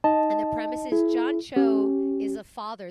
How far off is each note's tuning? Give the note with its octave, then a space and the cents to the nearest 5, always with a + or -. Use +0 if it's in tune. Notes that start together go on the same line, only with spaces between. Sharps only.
D#4 +0 D#5 -5 A5 +0
E4 +20 G#4 +45
C#4 -15 G4 -20